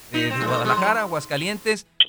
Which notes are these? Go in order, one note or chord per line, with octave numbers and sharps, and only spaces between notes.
D#4
C4
G#3
A3
G#3
F#3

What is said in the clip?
de, de Guadalajara, Aguascalientes.